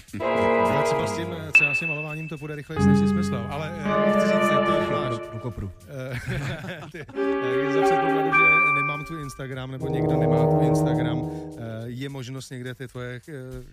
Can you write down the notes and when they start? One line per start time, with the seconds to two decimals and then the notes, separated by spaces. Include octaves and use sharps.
0.21 A#2 A#3 E4 G#4 B4 C5 B5
1.55 E7
2.76 F#2 C#3 G3 G#4
3.85 G#3 F4 A4 D5 D#5
7.14 C#4 G4
7.82 G5
8.32 D6 G6 D7
9.81 E2 D#3